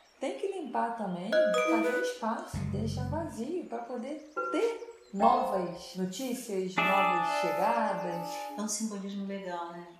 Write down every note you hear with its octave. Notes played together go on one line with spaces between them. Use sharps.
C5 D#5 F#6
B4 D#6 D7
E4
B4
F#1 D3 G#3
F#4 B4
C#4 D#5 E5 G5 A#5 C6
A4 C5
D4 G#4 D5 E5